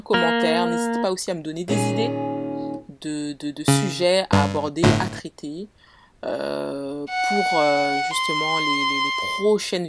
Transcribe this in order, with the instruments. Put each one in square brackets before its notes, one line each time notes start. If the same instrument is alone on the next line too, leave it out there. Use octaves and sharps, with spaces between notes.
[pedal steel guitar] A#3
[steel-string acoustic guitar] A#2 D#3 C#4 G#4
[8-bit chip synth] C#3
G2
G1 A2 D3
[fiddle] F#5
C6